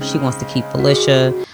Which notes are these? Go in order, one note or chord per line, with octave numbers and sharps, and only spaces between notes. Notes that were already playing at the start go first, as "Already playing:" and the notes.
Already playing: C#3 G#3 C4 D#4
F#4
G#4
F#4